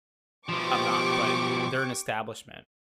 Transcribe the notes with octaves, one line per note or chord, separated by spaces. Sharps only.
B2 F3 G4 C#6 D6